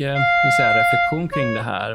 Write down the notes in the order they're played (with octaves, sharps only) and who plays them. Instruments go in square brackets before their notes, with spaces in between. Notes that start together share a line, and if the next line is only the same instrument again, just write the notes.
[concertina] F5
C#5